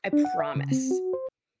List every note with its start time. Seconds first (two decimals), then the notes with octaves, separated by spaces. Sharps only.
0.13 D4
0.25 F#5
0.39 E5
0.56 C#3
0.71 C4
0.91 F#4
1.13 C5